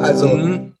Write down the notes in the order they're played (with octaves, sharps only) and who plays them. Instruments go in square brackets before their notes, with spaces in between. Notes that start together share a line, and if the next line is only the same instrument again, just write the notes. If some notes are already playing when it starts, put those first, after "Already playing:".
Already playing: [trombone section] C3 D#3 G3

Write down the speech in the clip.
Also, Mhm.